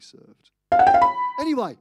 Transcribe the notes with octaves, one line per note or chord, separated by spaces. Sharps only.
F5
F#5
G5
F5
B5